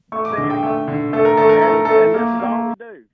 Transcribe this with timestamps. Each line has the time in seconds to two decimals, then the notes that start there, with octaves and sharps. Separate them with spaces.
0.12 A3 C#6
0.25 D6
0.37 D3 D6
0.50 G5
0.63 A3
0.88 D3
1.13 A3 A4
1.25 A#4
1.37 A3 A4
1.49 A#4
1.61 A3 A4
1.74 A#4
1.85 A3 A4
2.14 A#3
2.39 A#3